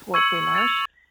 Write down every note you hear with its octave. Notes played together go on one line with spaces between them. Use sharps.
C#6 E6 G#6 C#7 F#7
A6 C#7 F7